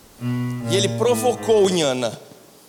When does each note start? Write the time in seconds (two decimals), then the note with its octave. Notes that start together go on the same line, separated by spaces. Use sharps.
0.19 B2
0.63 A#2
1.06 A2
1.35 G#2